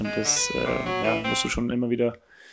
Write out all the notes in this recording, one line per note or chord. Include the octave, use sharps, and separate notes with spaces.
G#3
D3
B4
C3
F#3
E3
C4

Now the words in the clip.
Und das äh, ja, musst du schon immer wieder